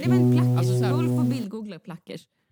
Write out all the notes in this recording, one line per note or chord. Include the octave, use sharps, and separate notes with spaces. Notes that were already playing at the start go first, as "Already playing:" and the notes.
B2